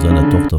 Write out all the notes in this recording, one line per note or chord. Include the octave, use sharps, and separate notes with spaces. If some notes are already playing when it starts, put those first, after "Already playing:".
Already playing: C#3
C#3
D3